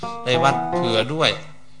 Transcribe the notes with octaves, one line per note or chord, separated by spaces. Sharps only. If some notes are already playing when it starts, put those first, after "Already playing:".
A#3
E3
B3
F3